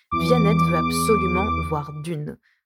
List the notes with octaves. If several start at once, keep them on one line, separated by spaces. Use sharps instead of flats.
E2 D6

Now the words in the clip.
Viannette veut absolument voir Dune.